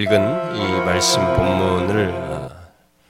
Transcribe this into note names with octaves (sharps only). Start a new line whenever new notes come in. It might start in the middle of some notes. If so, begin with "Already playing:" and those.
F3 E5
E4 F#4 A#4 C#6
C3 E5